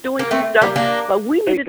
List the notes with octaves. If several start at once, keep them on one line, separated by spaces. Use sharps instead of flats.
A#3
A3 C4
G3 A#3
A#3 D4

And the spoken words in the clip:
doing some stuff, but we needed